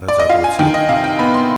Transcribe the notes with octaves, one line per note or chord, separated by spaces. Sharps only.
D5
D#5
F4 F5
G#5
D#3 G5
D#5
C3 F5
G5
B3 B5
C6